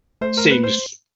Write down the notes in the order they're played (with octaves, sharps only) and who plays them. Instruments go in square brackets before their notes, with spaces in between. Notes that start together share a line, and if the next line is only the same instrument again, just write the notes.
[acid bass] A3 [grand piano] C5
[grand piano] A#4
B4
C5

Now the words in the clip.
seems